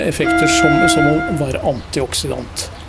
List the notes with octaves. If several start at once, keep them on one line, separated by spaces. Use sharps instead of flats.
E4 F5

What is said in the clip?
effekter som, som å være antioksidant.